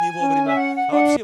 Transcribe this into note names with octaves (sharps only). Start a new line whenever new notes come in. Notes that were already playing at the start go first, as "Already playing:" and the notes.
Already playing: G#5
C#4
E5
F#5
F#5
D4 F#5